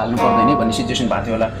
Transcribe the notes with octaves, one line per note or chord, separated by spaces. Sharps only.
F#3 G#3 A#3 E4 C#5